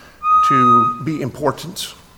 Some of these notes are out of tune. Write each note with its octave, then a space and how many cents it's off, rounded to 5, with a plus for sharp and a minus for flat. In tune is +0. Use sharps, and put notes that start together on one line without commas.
D#6 +5